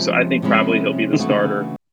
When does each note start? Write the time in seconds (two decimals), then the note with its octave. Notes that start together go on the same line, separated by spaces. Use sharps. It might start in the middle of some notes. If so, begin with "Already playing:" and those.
Already playing: C3 F3 G#3 C#4 E4
0.42 C3 F3 G#3 C#4 E4
1.19 C#3 E3 A3 D4 F#4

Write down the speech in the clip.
So I think probably he'll be the starter.